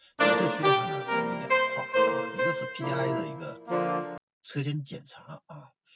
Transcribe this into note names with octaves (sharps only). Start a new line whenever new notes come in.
A2 F3 A#3 D4
G4
C3 G3 A#3 A#4
C5
A2 E3 A#3 C5
C5
A#2 F3 A#3 E4
D3 F3 A#3